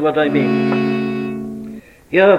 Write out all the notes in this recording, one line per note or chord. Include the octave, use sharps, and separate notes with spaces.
C#3 A3 F#4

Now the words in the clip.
what I mean. Here,